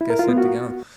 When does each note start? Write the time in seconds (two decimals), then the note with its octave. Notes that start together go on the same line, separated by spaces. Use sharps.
0.01 E4
0.10 A#4
0.19 F4
0.28 B3
0.38 F#4